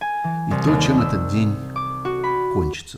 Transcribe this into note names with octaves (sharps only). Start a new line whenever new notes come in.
G#5
E3
C2
D#2
E6
D6
F#4
B5